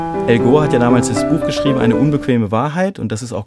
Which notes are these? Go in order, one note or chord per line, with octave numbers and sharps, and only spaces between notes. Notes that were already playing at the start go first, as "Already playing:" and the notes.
Already playing: E3
G3
C3
E3
C3
D4 E5
D4 D5
D5
A3 C5
A4
D4 B4